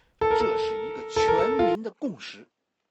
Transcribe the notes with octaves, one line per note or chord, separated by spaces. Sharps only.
A4
A#4
A4
A4
A#4
A4
F4